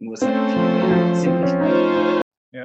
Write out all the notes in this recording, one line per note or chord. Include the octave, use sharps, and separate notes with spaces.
A3 C4 C#4 A4 C5
F3
F#3
F3
C4
C#4
A3 C#4 D#4 F4 C5
D#4